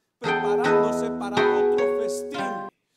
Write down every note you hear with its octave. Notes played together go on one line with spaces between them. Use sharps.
E2 G#4 A4 G5
E2 E4 A4 B4 D#5
F#4 G#4 A4 B4 G5 G#5
C#5
G3 F4